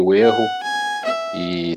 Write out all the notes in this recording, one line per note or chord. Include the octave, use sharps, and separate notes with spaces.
F#5
G#5
E5